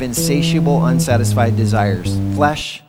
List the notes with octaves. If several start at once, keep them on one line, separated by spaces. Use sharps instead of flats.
E3
G#2
G2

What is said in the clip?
insatiable, unsatisfied desires flesh,